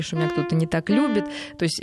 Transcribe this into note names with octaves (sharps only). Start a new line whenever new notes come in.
F4
D4